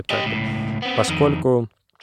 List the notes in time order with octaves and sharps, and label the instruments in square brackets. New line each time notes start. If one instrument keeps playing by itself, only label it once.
[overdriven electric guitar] G4 D#5
C#2 A2
B3 C4
F2 D#3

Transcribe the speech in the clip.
этапе. Поскольку